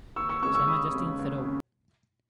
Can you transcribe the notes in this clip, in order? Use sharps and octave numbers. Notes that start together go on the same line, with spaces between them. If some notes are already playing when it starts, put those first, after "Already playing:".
D#2 C#6 E6
C#6 E6
C#3 G#3 C#4 C#6 E6
C#6 E6
D#2 B5 D#6
C#3 G#3 C#4
D#2
C#3